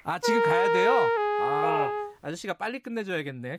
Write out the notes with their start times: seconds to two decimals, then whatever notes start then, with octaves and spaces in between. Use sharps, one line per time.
0.25 A#4
1.17 G#4